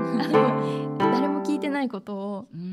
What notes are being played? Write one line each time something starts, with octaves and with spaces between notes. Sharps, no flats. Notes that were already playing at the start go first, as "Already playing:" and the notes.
Already playing: E3 C4 G4
D3 A3 C4 A4
G3 E4 A4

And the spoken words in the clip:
あの、誰も聞いてないことを、